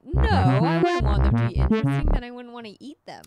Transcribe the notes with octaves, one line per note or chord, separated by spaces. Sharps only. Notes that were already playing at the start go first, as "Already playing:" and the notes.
C2
F#2
C3
E3
F4
C2
C2
A#2
C2
A3
C#3
D1